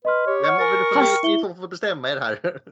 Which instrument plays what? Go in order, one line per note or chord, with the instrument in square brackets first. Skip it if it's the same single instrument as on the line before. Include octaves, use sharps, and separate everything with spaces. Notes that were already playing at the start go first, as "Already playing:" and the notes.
[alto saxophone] B4 [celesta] D#5 C6 F6
[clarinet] G4 [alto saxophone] C#5
[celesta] F#5 F6 [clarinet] C#6
[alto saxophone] A#4 [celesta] G#5 A6
[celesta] G5 F6
E4 E5 G7